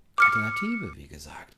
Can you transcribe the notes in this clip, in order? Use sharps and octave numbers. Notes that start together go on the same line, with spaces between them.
D6 F6 C#7